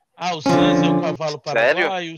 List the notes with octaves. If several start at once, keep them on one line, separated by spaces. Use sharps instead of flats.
D3 F3 C#4